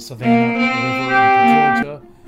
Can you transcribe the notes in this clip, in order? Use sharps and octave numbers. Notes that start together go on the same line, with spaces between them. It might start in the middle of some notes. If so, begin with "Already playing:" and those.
A#3
C4
G4
A#3